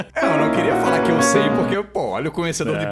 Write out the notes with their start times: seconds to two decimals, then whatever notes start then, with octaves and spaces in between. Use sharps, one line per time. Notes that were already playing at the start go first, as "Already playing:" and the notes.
0.22 C#4 E4
0.30 D#4
0.38 A#3 E4
0.54 A#2
0.70 A#2 F#4
0.86 C#4 B4
1.03 A#3 B4
1.19 C#4 C#5
1.34 G#3
1.51 B2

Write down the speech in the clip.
É, eu não queria falar que eu sei, porque, pô, olha o conhecedor de Ah.